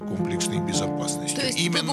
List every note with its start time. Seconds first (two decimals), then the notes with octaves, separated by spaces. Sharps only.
0.01 G#3
0.19 F3
0.37 G#3
0.56 F3
0.74 D3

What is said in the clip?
комплексной безопасностью. То есть Именно